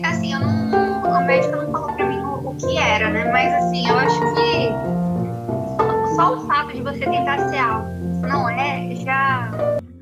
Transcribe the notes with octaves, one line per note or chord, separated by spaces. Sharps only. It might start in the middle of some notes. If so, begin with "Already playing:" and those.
Already playing: F3
A2
A1
D#2 G4 G5
F3 F4 F5
C5
D3 D5
D#2
A5
F1 G4 G5
D3
F2 C5
D#5
D5
F3
D#4 D#5
D#2 F5
G5
F4 F5
F3
A#5
D3 A4 A5
A#4 A#5
D#2 A#4 A#5
A#4 A#5
C2
F3
A#2
C2
F1 A4 A5
D#3
D#2
F1
F1 F4 F5
C3 G4 G5
F2
F3
D#5
A#1 F4 F5
F3
A#2
A#1
D#5
D5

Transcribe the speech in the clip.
é assim, eu não, a médica não falou para mim o, o, que era, né? Mas assim, eu acho que só, só, o fato de você tentar ser algo que você não é já, já